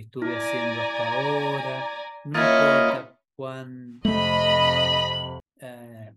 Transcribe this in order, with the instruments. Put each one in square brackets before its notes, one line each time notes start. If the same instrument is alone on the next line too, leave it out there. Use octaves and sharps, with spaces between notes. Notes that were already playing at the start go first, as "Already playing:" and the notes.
[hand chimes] E4 [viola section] D5 G#5 A#5
[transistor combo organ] A#3 F4 D#5 [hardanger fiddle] C#4 E4 [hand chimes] F6 G#6 A6
[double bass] F2 C3 [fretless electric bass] A3 [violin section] D#5 B5 [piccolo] F#7